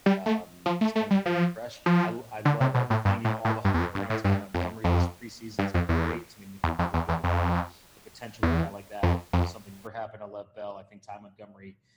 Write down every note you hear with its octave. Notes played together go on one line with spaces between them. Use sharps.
G3
A3
F3
A3
A3
G3
F3
F3
D3
C3
B2
A2
G2
A2
A2
G2
E2
F2
G2
A2
G2
F2
F2
G2
F2
E2
E2
F2
E2
E2
F2
E2
F2
F2